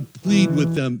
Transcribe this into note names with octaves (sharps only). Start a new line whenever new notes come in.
E2 B2 E3